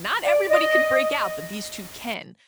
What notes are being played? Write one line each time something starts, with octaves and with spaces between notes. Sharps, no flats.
D5
D#5